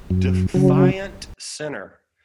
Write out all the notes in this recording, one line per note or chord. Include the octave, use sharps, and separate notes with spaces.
F#2
C#3 F#3